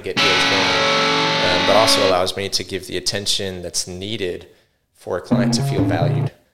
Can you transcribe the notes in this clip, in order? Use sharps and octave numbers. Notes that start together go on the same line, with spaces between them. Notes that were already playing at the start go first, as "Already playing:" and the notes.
C#4 A4
C3 A#3 B3
C#3
F#1 A2 C#4 D4
A#2 D3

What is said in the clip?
get deals going, um, but also allows me to give the attention that's needed for a client to feel valued.